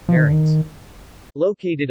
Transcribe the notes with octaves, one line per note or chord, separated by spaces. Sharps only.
F3
D#3
D3
D#3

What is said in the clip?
pairings. Located